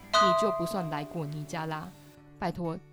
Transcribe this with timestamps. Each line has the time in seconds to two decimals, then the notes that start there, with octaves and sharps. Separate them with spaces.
0.14 E5 C6 D#6 F#6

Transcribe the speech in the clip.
你就不算来过尼加拉。拜托，